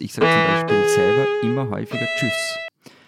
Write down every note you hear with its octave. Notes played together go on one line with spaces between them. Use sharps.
E3
G#4
E5